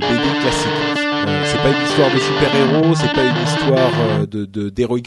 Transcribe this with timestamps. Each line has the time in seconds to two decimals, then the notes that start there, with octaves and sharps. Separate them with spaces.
0.02 D4 G#4
0.18 D3 A#4
0.34 D4
0.44 A#4
0.50 D3
0.65 D3
0.81 D4
0.96 D4
1.12 D3
1.27 D3
1.43 D4
1.58 D3
1.74 D4
1.90 D3 G4
2.03 D3 F4
2.16 D3 G4
2.36 D4
2.53 A#3
2.67 D#3
2.83 D#3
3.00 D4
3.14 D4 D#4
3.31 D#3
3.36 F4
3.45 D4
3.57 D#4
3.61 D#3
3.77 D#3 F4
3.93 D#3
4.09 D#3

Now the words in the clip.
BD classique. Euh, c'est pas une histoire de super héros, c'est pas une histoire de de- d'heroic